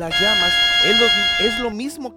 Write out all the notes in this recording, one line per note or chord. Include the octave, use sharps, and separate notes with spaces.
F5 G#6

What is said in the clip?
las llamas, es lo mismo